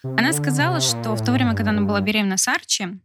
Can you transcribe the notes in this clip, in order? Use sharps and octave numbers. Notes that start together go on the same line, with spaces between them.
C3
D3
C3
A#2
A2
G2
G2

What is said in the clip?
Она сказала, что в то время, когда она была беременна с Арчи,